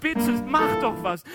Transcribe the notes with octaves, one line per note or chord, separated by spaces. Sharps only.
G2 A#3
E3 A#3 D4 F4 A4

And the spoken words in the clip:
Bitte, mach doch was.